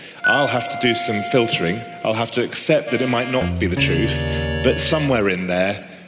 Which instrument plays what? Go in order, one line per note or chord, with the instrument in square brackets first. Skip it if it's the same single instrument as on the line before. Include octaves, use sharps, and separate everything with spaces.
[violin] F5 [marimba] F#6
[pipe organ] A#3
[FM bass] F2
[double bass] D#2 [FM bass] C#3 [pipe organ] C#5 D5